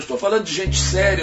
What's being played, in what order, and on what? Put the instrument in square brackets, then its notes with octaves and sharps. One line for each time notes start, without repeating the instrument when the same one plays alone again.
[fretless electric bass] C#2